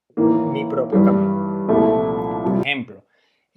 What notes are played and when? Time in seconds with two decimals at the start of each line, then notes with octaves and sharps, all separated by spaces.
0.17 A2 E3 A#3
0.92 G2 E3 G3
1.68 C2 A#2 F3 A3 E4
2.44 C3 G3 C4 F4